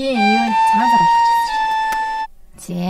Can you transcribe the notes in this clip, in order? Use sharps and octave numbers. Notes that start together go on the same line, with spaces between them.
G5
A5
A#5
A5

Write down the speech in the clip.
Тийм ер нь цаансар болгочихсон шүү дээ. За.